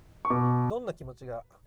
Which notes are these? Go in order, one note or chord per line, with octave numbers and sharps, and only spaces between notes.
C#6
B2 D6